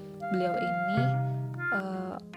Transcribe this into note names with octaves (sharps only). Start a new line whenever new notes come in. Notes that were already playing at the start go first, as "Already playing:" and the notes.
F5
C3
F4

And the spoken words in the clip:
beliau ini uh,